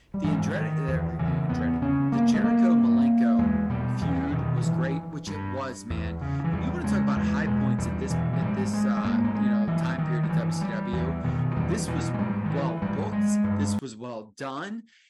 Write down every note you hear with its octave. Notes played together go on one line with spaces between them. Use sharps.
G3
G#2 E3
D#3
E2
C#3 E3
E2 B3
C#3 C#4
G2 A#3
G#3
A#3
G2
E2 G#3
B2 G3
E2 E3
B2 D#3
D#3
G2 E3
G2
E2
C#3
E3
E2 G3
C#3 G#3
E2 G#3
B2 G#3
E2 G3
B2 E3
E3
G#2 G3
G#3
G#3
G#2 A#3
A#3
G#3
G2 E3
D#3
G3
G2 E3
G3
E2 E3
B2 D#3
E3
E2 G3
B2 E3
G#3
G#2 G3
D#3
E3
G#2 G3
G#3
G2